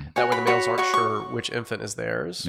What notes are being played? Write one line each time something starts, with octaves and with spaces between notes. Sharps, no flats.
F#4 C#5 G#5
B5
F#4 C#5 B5
F#4 C#5 C#6
C#6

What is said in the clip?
That way, the males aren't sure which infant is theirs, Mm-hmm.